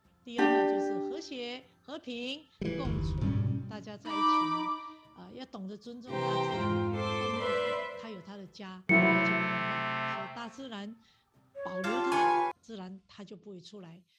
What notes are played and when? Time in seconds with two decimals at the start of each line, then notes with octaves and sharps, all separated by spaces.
0.38 D4 G4
2.61 E3 G3
2.85 F#1 D#2
3.21 G#2 B2 G3 C#4
4.05 D#4 B5 D6
6.07 C3 E3 G4 C5 G5 A#5
6.57 F2 G#2 F4
6.94 A4 C5 C6 D6
7.38 B4 C5 D5 E5 B5 C6
8.89 C3 F#3 A3 E4 C#7
11.56 C#5
11.84 F4 G4 F5 A5
12.12 B4 C#5 G#5